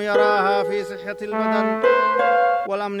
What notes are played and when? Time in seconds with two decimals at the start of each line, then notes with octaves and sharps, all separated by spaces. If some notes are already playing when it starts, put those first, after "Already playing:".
0.14 G#4 B4
1.32 A3
1.83 B4 C5
2.19 C#5 F5